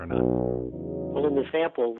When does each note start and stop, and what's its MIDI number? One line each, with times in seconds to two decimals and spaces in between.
0.11 0.67 35
0.72 1.45 40
0.72 1.45 49
0.72 1.45 54
0.72 1.45 63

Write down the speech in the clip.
or not. Well, in the sample,